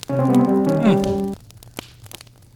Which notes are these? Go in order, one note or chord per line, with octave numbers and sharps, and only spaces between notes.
C3 C#4
C4
G3 B3
C4
G3
D#3 C#4
G3
G3